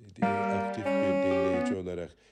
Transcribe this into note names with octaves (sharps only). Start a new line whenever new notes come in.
G3 A#3
C#4
G4
B3